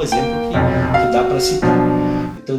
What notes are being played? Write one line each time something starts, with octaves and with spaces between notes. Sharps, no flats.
A#3 G5
F1 B1 F2 F#3
F#4 F5
B2 F3 F#3 D4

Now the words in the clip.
exemplo que, que dá para citar. Então